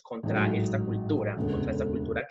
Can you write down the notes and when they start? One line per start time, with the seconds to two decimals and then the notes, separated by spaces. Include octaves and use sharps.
0.23 A1 G#2 F#3
1.37 E1 D2 C#3 G#3 B3